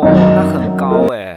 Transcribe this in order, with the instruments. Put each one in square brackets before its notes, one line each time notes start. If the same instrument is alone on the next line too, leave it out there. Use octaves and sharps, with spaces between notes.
[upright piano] F#2 D#3 F#3 [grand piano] D#4
[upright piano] A#3 F4 A#4 D#5